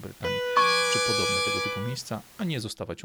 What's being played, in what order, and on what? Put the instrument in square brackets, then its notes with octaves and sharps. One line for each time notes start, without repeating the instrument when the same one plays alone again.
[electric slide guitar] B4
[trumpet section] G#5 D6 [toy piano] C#6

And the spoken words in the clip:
Brytanii, czy podobne tego typu miejsca, a nie zostawać